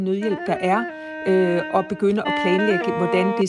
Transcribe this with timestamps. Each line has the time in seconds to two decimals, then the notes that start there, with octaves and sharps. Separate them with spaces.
0.22 D#4
0.30 D4
0.38 F4
0.47 G#4
0.55 F#4
0.72 F4
0.89 D#4
2.25 D4
2.58 D#4
2.71 F4
2.81 A#3